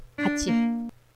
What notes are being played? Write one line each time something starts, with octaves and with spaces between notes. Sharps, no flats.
D4
A#3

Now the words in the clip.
같이